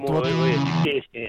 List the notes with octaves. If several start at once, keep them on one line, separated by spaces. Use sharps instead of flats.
E3
C#3
E2